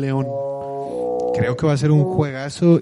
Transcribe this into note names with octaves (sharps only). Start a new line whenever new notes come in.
C#3
B1
F#3